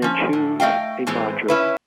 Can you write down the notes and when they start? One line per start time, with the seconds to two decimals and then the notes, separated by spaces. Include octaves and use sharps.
0.02 F3 C#4
0.33 A2
0.60 A3 D#5 F5 G5
1.07 A2 E3 G#3 B3 C4
1.48 C#4 E4 B4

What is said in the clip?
then choose a mantra